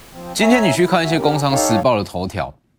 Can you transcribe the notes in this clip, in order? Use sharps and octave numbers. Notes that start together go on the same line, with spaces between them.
F3 C4
C#5 E5 G#5 A#5
E4
D2 F#3 F#4 E5 G#5
C#4 G4 A#4
D#4 G4 A4 C#5 F5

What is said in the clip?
今天你去看一些《工商时报》的头条，